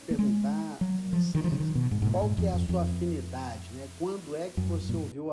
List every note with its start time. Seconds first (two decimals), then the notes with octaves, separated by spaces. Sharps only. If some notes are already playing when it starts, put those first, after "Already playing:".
0.11 A#3
0.19 G#3
0.81 F#3
1.13 F3
1.35 D#3
1.44 F3
1.52 C#3
1.60 D#3
1.75 B2
1.91 G#2
2.02 G#2
2.06 A#2
2.22 G#2
2.38 F2
2.53 F2
2.69 F2
4.57 F#2
4.89 A#2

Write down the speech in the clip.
perguntar, é, Sérgio, qual que é a sua afinidade, né? Quando é que você ouviu